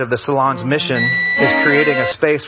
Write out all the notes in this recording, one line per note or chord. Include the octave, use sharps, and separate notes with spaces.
F3
B6
A#3 C#4 D#4
C5 F5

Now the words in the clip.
of the salon's mission is creating a space